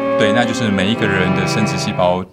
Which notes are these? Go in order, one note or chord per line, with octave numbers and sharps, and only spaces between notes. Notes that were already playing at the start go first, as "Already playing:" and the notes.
Already playing: A#2 G3 C#4
C4
C#3 E3 G3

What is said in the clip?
对，那就是每一个人的生殖细胞